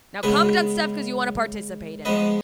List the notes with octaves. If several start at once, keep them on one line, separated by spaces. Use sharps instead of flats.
C#3 G#3 B3 G#4 B4
F3 G#3 B3 B4 D#5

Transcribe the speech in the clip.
Now comment on stuff because you want to participate in it.